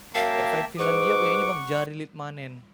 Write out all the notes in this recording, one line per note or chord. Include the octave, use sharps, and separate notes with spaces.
F#2 A#3 E5 F5 G5 A5
G#2 B4 F#5 C#6 D6